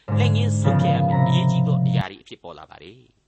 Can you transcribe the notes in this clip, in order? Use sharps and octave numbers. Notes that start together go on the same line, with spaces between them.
G#2 D3 G#3
A#2 C#3 F3 G#3 B3
C3 A#5 B5